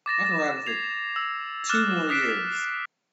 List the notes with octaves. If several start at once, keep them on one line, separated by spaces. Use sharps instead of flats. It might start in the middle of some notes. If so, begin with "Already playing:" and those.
D6 A6 A#6 E7
A6
G#6 C7 F7
E6
D6 F6 F#6 A6 E7
D#6 F#6 B6 C7 D7 E7